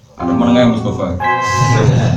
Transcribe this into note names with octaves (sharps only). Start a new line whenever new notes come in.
F3 C4 F4 G4
F#4
B2 C5 G#5 G#6 B6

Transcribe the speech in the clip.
ada menengah Mustafa.